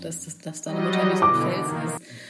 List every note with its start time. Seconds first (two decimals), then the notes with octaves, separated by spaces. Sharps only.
0.65 F#3 G3 D#5
1.22 B2 D3 E3 D6
1.62 D#3 A#3